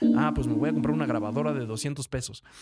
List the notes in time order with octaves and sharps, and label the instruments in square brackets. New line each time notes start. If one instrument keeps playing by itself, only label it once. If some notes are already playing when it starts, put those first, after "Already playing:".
[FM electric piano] A#3 D4 D#4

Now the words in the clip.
Ah, pues me voy a comprar una grabadora de 200 pesos.